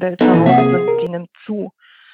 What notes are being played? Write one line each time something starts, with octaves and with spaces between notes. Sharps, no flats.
B3 D#4 A4
A#2 E3
C3 A#3 C4 E5 F#5
G#4
A#4